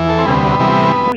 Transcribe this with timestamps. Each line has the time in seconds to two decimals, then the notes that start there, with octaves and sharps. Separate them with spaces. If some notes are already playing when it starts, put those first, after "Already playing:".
Already playing: E2 E3
0.09 A4
0.18 C4
0.25 D2 C3 G3 B3
0.59 C3 E3 G3